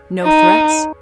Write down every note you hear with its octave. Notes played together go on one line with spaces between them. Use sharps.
D#4